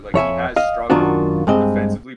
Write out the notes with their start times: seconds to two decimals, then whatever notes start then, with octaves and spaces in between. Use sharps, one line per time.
0.14 F2 C#5 E5 G#5
0.56 D#5 F5
0.90 F#2 D#3 A#3 D4 F4 F#4
1.47 G2 G#3 C4 D#5